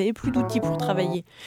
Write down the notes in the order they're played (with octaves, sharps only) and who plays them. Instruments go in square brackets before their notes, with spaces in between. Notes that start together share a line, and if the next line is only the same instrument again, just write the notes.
[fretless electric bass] E1 A#1 A#2
[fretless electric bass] A2 [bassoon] F#3
[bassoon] A3
[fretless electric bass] D#3 D4 [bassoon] E3
[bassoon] B3
C3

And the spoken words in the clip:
avaient plus d'outils pour travailler.